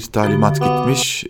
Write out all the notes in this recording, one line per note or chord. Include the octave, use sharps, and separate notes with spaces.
D3 F#4
B3 D6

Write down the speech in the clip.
talimat gitmiş